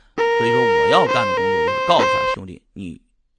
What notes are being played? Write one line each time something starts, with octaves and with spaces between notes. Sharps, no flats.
A#4
C5
A#4
C5
C5